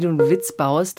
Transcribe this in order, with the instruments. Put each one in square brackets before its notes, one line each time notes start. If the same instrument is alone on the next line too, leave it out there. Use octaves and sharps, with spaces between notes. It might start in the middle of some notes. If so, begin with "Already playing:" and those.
[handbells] A#4